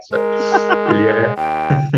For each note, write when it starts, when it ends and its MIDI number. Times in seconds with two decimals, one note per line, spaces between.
0.12 1.34 56
0.12 1.10 70
1.37 1.76 39
1.37 1.81 79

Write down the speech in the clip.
sabe? Ele é,